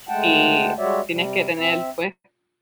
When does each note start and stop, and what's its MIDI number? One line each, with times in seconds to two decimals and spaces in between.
0.09 0.73 38
0.09 0.73 56
0.09 0.73 57
0.09 0.73 78
0.09 0.73 79
0.09 0.73 81
0.78 1.01 55
0.78 1.01 56
0.78 1.01 66
0.78 1.01 73
0.78 1.01 74
0.78 1.01 76
1.10 1.46 48
1.10 1.46 55
1.58 1.90 60
1.58 1.90 76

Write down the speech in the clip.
y tienes que tener, pues,